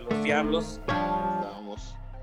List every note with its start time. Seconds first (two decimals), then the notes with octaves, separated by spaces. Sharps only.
0.11 D3 A3
0.29 D#3
0.89 F3 G3 D4 C#5